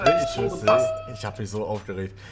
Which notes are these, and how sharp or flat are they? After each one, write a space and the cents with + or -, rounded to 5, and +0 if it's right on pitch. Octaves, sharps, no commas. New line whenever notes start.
E5 +30
E5 -40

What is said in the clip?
Halt ich, so ich habe mich so aufgeregt.